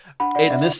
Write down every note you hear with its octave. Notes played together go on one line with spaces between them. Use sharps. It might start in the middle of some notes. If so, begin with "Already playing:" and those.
D4 F#5 B5
D5 F#5
D4 E5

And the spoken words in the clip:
It's and this